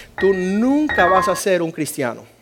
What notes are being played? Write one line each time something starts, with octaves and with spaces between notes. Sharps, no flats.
A#6
A#6
G#6
C#6
C6